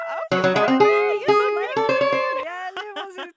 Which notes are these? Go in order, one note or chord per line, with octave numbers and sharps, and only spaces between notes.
F#3
F#3
G#3
C4
G#4
G#4
A4
C5
C#5
C5